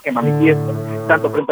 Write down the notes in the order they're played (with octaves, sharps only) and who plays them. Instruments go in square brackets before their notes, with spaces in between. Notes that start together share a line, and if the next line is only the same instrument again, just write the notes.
[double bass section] A2 D3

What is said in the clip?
que manifiesta, tanto frente